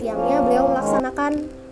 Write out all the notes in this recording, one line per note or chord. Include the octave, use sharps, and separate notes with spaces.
F3 A#3 C#4
D#3 G#3 C#4